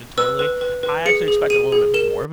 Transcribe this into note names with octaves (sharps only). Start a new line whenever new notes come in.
B4 E6
B4
B4
B4
G#4 C#7
G#4
G#4 D#7
G#4
A#4 E7